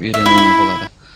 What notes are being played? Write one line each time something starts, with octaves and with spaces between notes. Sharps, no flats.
E5
E4
E4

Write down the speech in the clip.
үйренуіне болады.